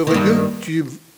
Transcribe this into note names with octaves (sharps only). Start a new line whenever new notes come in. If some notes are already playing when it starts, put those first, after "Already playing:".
G2 D#3 A#3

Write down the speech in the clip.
vrai Dieu, tu